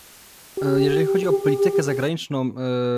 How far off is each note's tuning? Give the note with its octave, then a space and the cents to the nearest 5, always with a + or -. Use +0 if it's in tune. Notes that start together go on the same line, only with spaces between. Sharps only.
G4 -10
G4 +30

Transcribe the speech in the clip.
E, jeżeli chodzi o politykę zagraniczną